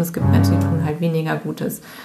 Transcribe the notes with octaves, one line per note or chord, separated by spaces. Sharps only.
G2 C#3